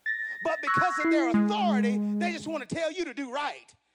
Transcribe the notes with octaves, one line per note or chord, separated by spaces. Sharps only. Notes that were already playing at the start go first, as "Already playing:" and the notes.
A6 A#6
C#6 E6 F#6 G#6 A#6
E4 C7
G#3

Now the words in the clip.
But because of their authority, they just want to tell you to do right,